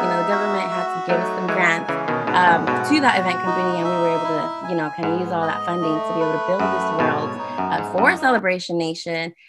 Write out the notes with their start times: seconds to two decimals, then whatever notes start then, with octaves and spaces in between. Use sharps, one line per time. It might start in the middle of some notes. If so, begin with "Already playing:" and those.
Already playing: G#3 B3 D#4 E5
0.31 F#4
0.71 F#4
1.09 F#3 A3 D#4
1.48 E3 G#3 G#5
1.88 C#3 E3 C#4
2.08 B2 D#3
2.27 G#2 B2 F#5
2.47 F#2 A2
2.67 G#2 B2 F#4
3.06 F#4
3.46 D#4
3.84 E5
4.24 E4
4.64 G#5
5.03 G#2 B3
5.42 D#5
5.81 A3
6.20 B4
6.59 F#2 A3
6.99 G#2 B2 C#5
7.39 D#4
7.58 F#2
7.78 G#2 D#4
7.98 F#2
8.17 D#4